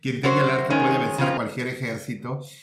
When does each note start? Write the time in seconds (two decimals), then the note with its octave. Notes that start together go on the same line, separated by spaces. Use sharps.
0.23 F#3 C#4 F#4 C5
0.70 D#3 G#3 C#4 G#4
1.18 C#3 F3 C4 F4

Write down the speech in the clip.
Quien tenga el arca puede vencer a cualquier ejército.